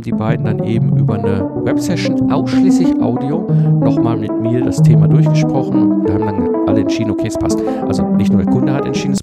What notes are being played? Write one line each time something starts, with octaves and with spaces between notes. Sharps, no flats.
A3
D3
F#3
F#3
C#3
C#3
A#3
A#3
D4
B2
D4
G3
C4
B2
C4
C4
B3
D4
B3
B3
A3
D#3
D#3
C#4
E4
A3
E4
E4
C#4
D#3
A3
D#3
D#4
B3
G3
D#4
E4
A4
A4
B3
E4
C#4
E4
E4
E4
E4
A3
C4
G3
G3
G3
G3
C4
D#4
G#4
G3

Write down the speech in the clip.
die beiden dann eben über eine Websession ausschließlich Audio nochmal mit mir das Thema durchgesprochen und wir haben dann alle entschieden, okay, es passt. Also nicht nur der Kunde hat entschieden, es